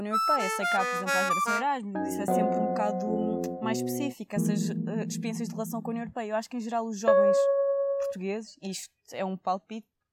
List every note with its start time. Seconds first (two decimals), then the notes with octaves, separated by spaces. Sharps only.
0.13 E6
0.38 A4
0.62 F5
0.78 B3
1.06 C#4
1.30 D6
1.46 A#3
1.95 F#2 D#4 G#5
2.28 F2 F#3 B3 C5 D#5 F#5
3.06 F2
3.62 B2
4.36 E3 F3 G#3 A#3
7.08 C#5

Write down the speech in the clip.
União Europeia. Sei que há, por exemplo, a geração Erasmus, mas isso é sempre um bocado mais específico, essas uh, experiências de relação com a União Europeia. Eu acho que, em geral, os jovens portugueses, isto é um palpite,